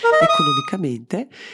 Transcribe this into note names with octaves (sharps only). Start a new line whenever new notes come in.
A#4
D#5
E5
D#6